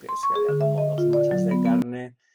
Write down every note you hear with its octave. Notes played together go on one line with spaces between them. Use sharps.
C6
C#6
G#4
D3
E5
D#5
F4
D5
F#3
B3
B3